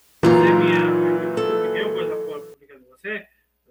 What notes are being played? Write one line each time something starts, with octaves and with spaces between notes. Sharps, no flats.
A#2 E3 F#3 D#4 F4 A#5
A4